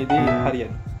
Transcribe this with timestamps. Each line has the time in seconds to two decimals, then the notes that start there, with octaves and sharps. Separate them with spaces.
0.10 F#5
0.18 B2
0.27 E5